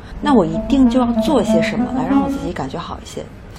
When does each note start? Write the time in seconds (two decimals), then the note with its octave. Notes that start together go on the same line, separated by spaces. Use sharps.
0.22 G#3
0.53 A3
0.69 A#3
0.85 A#3
1.16 A3
1.26 G3
1.36 G#3
1.47 A3
1.79 B3
1.94 C4
2.09 C#4